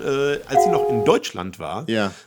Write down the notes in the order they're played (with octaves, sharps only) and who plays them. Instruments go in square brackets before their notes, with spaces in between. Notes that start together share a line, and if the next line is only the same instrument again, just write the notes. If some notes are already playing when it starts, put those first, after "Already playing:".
[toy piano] F#4 F5 F#5 [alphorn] G#4